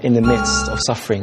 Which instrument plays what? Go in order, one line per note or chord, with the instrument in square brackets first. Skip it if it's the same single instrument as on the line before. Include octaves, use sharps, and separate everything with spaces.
[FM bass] C2 [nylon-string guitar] G#3 A4 G5 [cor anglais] C#4 [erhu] F6